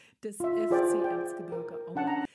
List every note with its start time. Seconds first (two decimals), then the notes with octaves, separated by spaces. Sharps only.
0.40 F4 E5
0.71 F4 G#4 C5 D5 G5
1.04 G5
1.52 A#4
1.95 C#4 D4 F#5 A5
2.07 A#5